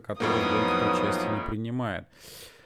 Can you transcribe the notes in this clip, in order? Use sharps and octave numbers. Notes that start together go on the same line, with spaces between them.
F2 A2 F3 F#3 A#3 B3 D#4 D#6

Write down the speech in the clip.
который в гонке-то участие не принимает.